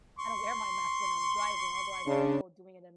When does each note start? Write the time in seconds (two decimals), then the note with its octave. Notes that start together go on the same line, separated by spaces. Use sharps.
0.19 C6 C#6
2.05 C#3 D4